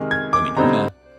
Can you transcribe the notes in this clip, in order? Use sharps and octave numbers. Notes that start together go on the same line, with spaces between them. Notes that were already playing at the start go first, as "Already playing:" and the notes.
Already playing: C3 D#3 G#3 F6
G#6
D6
D3 G3 C4 D#4 A#5